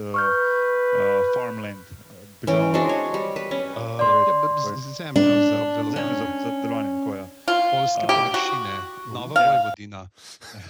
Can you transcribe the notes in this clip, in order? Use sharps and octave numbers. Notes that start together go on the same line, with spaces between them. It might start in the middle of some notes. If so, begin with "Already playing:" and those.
B4 C#6 F6 G6
E3 C#4 G5
G#3 C4 D4 F#4
C#5
G3
B4
C#4
D5 C6
D4
C#4
F4
G4
F#4
F5